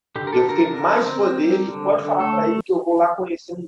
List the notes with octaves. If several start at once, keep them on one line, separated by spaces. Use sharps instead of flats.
D3 G4
A#4
A4
D3
A#4
D3 A#4
C4
C4
G3
D3
D3
A3 A4
A3